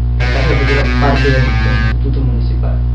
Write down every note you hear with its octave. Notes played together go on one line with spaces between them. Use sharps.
B2
C3
A2
B2
B2
C3
A2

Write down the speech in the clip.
la Casa de la Cultura parte del, Instituto Municipal